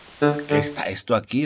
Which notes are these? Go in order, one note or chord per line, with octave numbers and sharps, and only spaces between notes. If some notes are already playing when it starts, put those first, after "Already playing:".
D3
D3